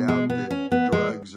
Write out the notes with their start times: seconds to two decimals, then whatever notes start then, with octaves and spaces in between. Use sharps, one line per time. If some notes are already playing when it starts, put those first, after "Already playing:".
Already playing: B2
0.08 G#3
0.30 B3
0.50 C#4
0.72 B3
0.92 G#3